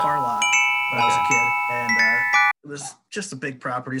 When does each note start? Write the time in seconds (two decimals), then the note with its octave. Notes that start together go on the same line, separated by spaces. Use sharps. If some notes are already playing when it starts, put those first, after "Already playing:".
Already playing: G#5 B5 E6
0.42 D7 F#7
0.53 C#7 E7
0.98 G#5 B5 E6
1.31 C#7 E7
1.89 B6
1.99 A6 C#7
2.33 G#5 D6 F#6 B6 D7